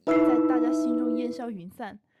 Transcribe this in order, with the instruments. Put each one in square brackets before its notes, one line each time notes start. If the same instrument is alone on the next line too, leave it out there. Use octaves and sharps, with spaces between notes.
[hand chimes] D#4 E6 C7 [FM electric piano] E4 B4 E5